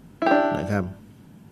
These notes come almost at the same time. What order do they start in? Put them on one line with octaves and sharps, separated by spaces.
E4 G4 D4